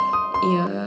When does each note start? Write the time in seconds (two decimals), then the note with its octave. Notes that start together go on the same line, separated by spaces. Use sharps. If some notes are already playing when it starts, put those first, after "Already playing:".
Already playing: C6
0.13 D#6
0.34 C6